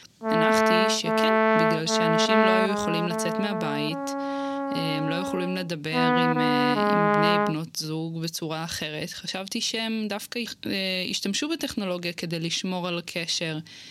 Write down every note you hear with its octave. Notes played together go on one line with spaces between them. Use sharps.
A3
A3
A3
A3
G#3
A3
A3
C#4
B3
B3
G#3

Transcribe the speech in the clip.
הנחתי שכן, בגלל שאנשים לא היו יכולים לצאת מהבית, הם לא יכולים לדבר עם, אה, עם בני בנות זוג בצורה אחרת. חשבתי שהם דווקא ישתמשו בטכנולוגיה כדי לשמור על קשר